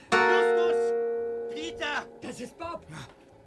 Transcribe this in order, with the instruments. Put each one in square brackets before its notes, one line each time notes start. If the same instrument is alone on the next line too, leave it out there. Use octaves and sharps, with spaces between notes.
[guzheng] A#3 F#4 A4 A#4